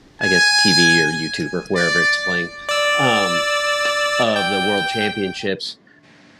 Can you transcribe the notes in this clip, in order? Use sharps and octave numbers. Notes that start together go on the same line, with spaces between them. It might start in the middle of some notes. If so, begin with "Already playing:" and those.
G#5
D5
D5 E6
G5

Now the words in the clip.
I guess, TV or YouTube or wherever it's playing, um, of the World Championships.